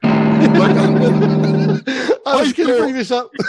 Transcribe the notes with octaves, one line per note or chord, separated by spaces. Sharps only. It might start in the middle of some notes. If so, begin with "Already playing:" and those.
D#3 G3 A3 C4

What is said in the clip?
Like, I was going to bring this up.